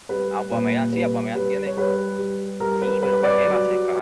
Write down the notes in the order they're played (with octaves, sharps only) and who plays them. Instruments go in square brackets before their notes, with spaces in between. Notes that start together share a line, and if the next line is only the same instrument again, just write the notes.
[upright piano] G3 B4
A#2 B4
G3 B4
G3 B4
C#5
G3 B4
G3
G3 A#4
B4
G3 B4
B4 D5
F#3